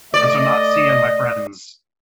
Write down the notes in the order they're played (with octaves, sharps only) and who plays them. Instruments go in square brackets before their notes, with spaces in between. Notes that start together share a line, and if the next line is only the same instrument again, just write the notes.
[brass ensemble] A3 D#5 [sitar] D5